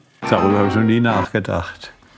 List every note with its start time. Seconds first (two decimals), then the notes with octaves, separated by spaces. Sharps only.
0.22 C#2 A#2 A5 D7
0.37 A3 G#4 G5 D#6 E6
0.50 C3 A#3
0.64 C4 D#4 F#4
0.82 A#4
1.08 D#2 F#3 C4 B5